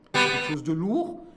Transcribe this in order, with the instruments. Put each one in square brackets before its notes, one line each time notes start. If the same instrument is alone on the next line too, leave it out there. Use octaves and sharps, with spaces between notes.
[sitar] G3 B3